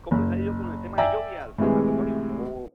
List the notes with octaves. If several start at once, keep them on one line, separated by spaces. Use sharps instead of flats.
F#1
D5 E5 G5 G#5 A#5 E6
A2 C3 E3 G#3